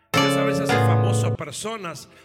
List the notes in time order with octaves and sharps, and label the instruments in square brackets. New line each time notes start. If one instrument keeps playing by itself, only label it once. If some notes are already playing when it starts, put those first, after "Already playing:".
[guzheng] C#3 F3 [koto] A4 D5
[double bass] A2 [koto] B3 [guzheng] F4 G#4 A#4